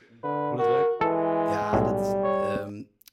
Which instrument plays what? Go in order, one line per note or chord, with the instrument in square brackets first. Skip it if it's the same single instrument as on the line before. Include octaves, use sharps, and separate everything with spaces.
[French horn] D3 [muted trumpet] B4
[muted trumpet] F#4 [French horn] A#4
[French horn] E3 [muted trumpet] G#3 [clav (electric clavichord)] A4
[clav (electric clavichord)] B1 A2 [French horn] G3
[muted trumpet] C#5